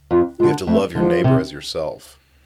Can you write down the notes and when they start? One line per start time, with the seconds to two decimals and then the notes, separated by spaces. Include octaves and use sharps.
0.11 F2 F4
0.39 D3 G#3 F4
0.67 F2 A3
0.95 D3 F3 G#3
1.24 C3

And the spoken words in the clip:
You have to love your neighbor as yourself.